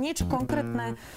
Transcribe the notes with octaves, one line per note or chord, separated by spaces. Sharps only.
F2
D#3
B2
A#2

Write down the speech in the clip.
niečo konkrétne,